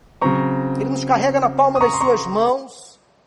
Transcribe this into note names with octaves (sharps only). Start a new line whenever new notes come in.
C#3 F#3 C4 A#5 C#6
D#6
A#5 C#6
C6
A#5 C#6